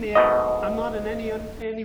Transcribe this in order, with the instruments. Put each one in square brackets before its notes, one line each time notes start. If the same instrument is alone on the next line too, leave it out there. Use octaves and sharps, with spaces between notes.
[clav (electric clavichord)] G#2 B2 A3 [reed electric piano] D#5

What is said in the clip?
that, I'm not in any, any